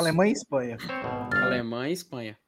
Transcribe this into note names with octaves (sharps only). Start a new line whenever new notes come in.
C4 C5 C#5
G#1 B2
G1 F5 F6 A6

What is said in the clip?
Alemanha e Espanha. Alemanha e Espanha.